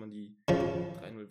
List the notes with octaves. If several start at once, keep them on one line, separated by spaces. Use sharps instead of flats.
C#3 F3